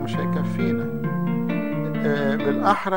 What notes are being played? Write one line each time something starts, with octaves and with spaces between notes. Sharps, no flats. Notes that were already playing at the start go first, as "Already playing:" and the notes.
Already playing: A2 F4
F3
A2
A#3
D2
F3
A#3
A3 D4
D#3
A3
A3
A2 D4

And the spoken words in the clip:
مش هيكفينا. بالأحرى